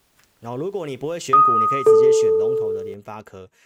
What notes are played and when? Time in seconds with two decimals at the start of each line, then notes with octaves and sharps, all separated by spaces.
1.33 D#6
1.86 A4